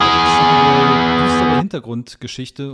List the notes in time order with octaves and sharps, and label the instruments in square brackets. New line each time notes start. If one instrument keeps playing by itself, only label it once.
[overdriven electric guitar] B3 G#4